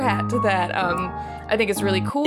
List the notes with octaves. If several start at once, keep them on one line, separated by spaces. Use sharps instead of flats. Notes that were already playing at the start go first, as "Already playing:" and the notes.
Already playing: G#1 G#2 G#3 D#4
D#6
C#6
F1 D#2 D#3 A#3 D#6
C#6
G#5
G#5
F5
G#1 G#2 D#3 G#5